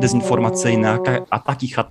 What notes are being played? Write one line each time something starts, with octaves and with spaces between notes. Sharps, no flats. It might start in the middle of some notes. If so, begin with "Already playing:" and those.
Already playing: G3
F#3